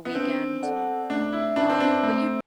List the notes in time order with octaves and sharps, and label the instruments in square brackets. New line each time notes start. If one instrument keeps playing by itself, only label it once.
[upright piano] B3
[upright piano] C4 [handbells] D4
[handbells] A4 D5 F#5 A5
[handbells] A3 [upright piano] D4
[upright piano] E4
[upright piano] D4 [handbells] E4 B4 E5 A5
[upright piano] C4
D4
[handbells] A3 [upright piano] C4